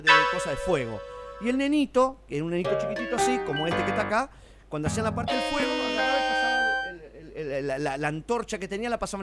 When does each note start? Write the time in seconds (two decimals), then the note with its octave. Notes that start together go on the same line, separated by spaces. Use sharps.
0.07 B4 C#5 B5 E6 G6 A6
2.64 C#3 G3 A#3 C#5 D#5
2.96 E4 C#5 A6
3.18 F#3 D#4 G4
3.53 G6 F#7
3.71 G1 F4 B4
4.86 E2 G#2
5.28 D#4 C5 C#5 F5
5.60 C4 B4
5.99 C5 G5 G6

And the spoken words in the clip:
de, de cosas de fuego. Y el nenito, que era un nenito chiquitito así, como este que está acá, cuando hacían la parte del fuego, agarraba y pasaba la, antorcha que tenía, la pasaba